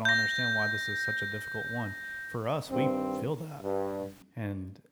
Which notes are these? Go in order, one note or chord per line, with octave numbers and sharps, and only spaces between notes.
G6 A#6
G2 D#3 C4
G2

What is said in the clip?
don't understand why this is such a difficult one for us. We feel that, and